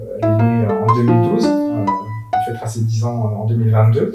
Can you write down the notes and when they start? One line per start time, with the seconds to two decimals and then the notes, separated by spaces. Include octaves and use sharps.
0.22 E4
0.39 A#3
0.69 A4
0.88 C6
1.08 F3
1.43 D4
1.87 B5
2.33 F#5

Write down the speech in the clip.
elle est née euh, en 2012, euh, on fêtera ses 10 ans euh, en 2022.